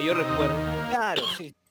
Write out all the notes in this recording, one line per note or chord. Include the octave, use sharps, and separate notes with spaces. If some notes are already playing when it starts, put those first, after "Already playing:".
Already playing: D#4
C3
D#2
D#2
A#3